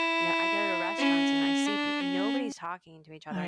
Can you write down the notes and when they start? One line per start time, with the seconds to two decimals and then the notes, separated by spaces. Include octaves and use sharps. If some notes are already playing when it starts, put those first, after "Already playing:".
Already playing: E4
0.99 C#4
1.66 D4
2.01 C#4